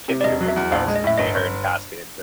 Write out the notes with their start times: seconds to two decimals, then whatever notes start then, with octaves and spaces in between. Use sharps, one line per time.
0.08 C3
0.21 D5
0.24 E1 D#5
0.41 F#3
0.48 E5
0.56 E2
0.72 A#1 F5
0.88 G#3
0.96 D#5
1.04 A2 E5
1.18 G1 D#5
1.35 G1